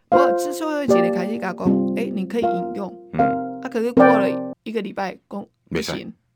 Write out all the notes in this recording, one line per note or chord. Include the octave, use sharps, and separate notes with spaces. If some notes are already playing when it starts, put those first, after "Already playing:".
F4 C5 F5
A#3 G4 D5
G3 C4 F4 C5
F4 A#4 F5
C4 A#4 F5
C4 A#4 D5 G5